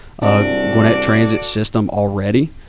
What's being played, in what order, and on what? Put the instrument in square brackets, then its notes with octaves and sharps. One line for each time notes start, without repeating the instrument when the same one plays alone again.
[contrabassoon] C2 [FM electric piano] D4 [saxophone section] F#4 A4 D5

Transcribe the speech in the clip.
uh, Gwinnett Transit system already,